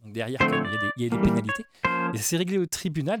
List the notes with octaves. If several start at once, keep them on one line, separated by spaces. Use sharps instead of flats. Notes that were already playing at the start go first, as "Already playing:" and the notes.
D3 F3 A3 C4 C5
C#5
D5
E3 G3 A#3
C#5
F3 A#3 C#4 C5